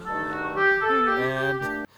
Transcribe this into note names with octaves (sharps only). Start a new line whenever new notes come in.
G2 D#3 F#3 A3 D#4 A4
F#4
G4
A4
G4
G4
A#2 A3 D4 G4